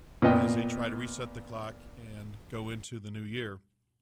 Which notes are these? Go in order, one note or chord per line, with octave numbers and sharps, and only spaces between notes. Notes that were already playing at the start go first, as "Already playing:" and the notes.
A#2 B3 D#5 G5